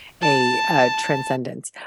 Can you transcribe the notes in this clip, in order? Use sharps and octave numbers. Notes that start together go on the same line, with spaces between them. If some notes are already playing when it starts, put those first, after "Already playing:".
A5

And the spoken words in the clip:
a uh, transcendence.